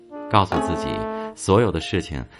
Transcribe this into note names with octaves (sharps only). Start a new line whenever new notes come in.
D4
A3 C4 C#4 G#4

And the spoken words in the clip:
告诉自己，所有的事情